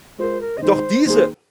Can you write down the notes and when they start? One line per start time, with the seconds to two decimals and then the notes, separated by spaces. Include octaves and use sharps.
0.18 G#3 F4 A#4 C5
0.40 A#4
0.57 D#5
0.62 D#3 G#3 D#4 C5
1.05 D#3 A#3 G#4 C5